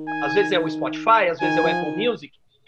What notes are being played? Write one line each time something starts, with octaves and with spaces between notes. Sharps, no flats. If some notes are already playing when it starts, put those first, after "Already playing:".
Already playing: D#3
G#5
D#3 G#5
F3
D#3